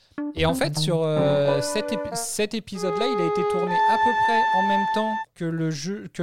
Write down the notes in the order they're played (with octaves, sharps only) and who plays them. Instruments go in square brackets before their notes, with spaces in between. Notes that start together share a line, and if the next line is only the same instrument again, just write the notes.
[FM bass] D4
E2
C4
D3
D#3
[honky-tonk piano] F#2 C#3 [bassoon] C4
[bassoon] D4 [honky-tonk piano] B4 D5
[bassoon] A#3
[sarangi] G#4
A5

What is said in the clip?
Et en fait, sur euh, cet, épisode-là, il a été tourné à peu près en même temps que le jeu, que